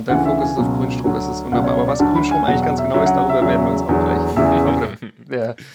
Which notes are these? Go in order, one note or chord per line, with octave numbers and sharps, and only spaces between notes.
D2 C#3 E3 F#5
E5
G#5
C#2 B2 F#3
D2 D3 F#3
C#2 B2 F#3 F#5
C#5
C#5
D5
D2 D3 F#3 A5
B5
G#5
E2 B2 F#3 F#5
F#5
E5
D2 C#3 F#3 E5
F#5
F#5
E5
E2 C#3 F#3 E5
E2 D3 F#3
E2 C#3 E3 E5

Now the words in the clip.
Dein Fokus ist auf Grünstrom, das ist wunderbar. Aber was Grünstrom eigentlich ganz genau ist, darüber werden wir uns auch gleich im Laufe der, der,